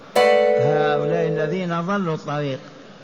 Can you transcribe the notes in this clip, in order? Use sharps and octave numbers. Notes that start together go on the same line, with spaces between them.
G#3 A3 A4 B4 D5 F#5